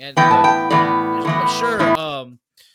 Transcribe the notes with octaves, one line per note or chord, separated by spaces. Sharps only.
A2 E3 B3 G5
A5
G5
A2 E3 B3 D5
A2 E3 B3
A2 E3 B3 E4